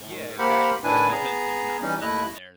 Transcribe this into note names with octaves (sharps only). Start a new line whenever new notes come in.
D#3
A#3 G4 A#4 C5 F#5 B5
A2 D#3 D4 E4 B4 G#5
B3 G#4 A#5
E3 G3 C#4 D#4
D#2 A3 E4 D#5 F#6